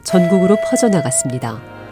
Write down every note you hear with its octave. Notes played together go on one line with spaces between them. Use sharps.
E5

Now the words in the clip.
전국으로 퍼져나갔습니다.